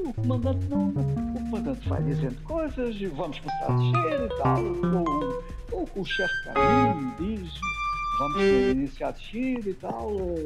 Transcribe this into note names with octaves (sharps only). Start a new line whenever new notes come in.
A2
F#2
G3
C#3
A#3
F#2
D#3
G5
B2
D#6
C#5
B4
C3
F4
F3
C6
B4
G6
A1 C#4 G#4 D#6
D6
G3 G4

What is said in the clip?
O comandante não, não, O comandante vai dizendo coisas, vamos começar a descer e tal. Ou, ou o chefe de cabine diz vamos iniciar a descer e tal.